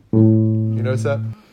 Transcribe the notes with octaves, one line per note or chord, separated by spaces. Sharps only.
A2